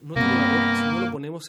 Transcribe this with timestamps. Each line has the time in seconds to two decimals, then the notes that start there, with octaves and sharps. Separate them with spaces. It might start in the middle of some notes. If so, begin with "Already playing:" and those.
0.16 G2 C3 A#3 B3 A#6